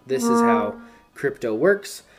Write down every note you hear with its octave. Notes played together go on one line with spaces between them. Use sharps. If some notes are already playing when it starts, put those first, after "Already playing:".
B3
A#3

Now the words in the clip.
This is how crypto works.